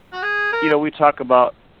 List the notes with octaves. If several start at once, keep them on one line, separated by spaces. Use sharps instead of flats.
F#4
G#4
A#4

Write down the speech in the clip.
you know, we talk about